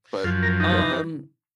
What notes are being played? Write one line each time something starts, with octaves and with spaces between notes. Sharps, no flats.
F#2 F3 F4
A#4
D#4